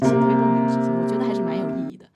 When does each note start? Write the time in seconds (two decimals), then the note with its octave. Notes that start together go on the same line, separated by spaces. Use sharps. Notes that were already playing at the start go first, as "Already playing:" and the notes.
0.02 C3 A#3